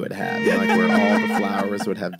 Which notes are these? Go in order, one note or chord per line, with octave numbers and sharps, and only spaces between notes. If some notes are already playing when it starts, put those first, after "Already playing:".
A3 A#4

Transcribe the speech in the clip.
would have, you know, like where all the flowers would have